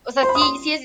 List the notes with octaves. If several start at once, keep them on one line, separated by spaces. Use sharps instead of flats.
C5
B5
D#6
C6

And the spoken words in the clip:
O sea, sí, sí,